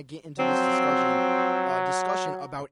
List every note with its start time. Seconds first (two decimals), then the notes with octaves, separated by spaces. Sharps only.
0.39 F3 F#3 C4